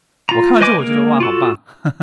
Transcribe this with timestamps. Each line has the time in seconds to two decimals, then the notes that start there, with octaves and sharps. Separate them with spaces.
0.29 F4 A#5
0.60 B4 C5 D#5 G#5 D6
0.78 G#3 A#3 A#4
1.20 F4 F#4 A4